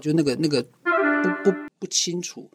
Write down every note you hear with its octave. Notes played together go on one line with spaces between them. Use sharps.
F4
E5
G4
D4